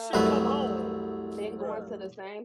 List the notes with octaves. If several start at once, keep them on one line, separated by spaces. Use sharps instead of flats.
C2 F#2 A3 B4